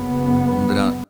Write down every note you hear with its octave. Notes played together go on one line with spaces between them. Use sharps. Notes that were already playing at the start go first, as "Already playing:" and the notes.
Already playing: F#1 F#2 C#3 B3